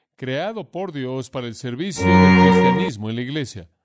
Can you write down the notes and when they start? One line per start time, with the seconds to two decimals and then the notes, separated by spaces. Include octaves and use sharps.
1.99 F#2 A#4